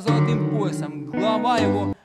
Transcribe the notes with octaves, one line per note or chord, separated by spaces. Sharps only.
D3 D#3 F#3
B3 D#4
G2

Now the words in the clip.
золотым поясом. Глава его